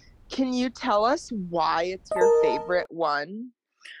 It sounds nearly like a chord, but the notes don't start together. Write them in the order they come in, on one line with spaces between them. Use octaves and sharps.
D#5 A5 A#4